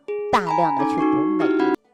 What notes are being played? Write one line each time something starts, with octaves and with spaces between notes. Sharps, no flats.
G#4
G#5 A#5 B5
C#4 D#4 A4 G#5 D6
D#4 F#4 C#6 C7
D#4 E4 F#4 G4 D#6 F6
C#4 F#4 F#5 B5 G#6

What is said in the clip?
大量的去补镁